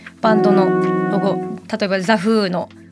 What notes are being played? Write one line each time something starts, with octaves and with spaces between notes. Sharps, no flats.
E3 F#3 C4 D#4 F#4